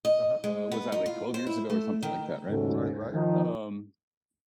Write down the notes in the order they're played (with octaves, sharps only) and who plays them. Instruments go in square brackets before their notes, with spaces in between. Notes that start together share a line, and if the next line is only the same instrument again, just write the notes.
[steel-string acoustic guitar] D#5
G#3
B3
D#4
F4
C5
E4
A3
D#3
[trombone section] D#2 G#2 C#3 A3 F#4 A4
D#3 F3 D#4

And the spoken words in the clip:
uh-huh. Uh, was that like 12 years ago or something like that, right? Right, right. Um,